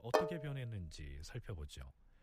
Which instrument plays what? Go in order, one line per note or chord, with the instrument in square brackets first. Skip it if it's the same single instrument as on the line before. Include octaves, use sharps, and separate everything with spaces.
[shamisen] A4 D#5